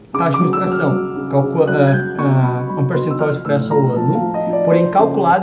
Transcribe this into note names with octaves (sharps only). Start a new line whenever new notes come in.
C#3 D6
D6
F#3
E6
F#3
F6
F#3
C#3
C#3
F#3 F#6
G#6
F#3 G6
B2 C#6
B2 B5
F#3 B5
B2 C6
E6
F3 F6
A2 E6
F3 A#5
F3 A5
F5
F3
D#5
F3
D5
F3 C5
C#3